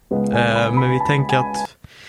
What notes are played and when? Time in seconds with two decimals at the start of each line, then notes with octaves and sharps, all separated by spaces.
0.11 C#2 C#3 G#3 B3
0.33 G#5
0.55 B5
0.77 B5
1.00 A5
1.29 G#5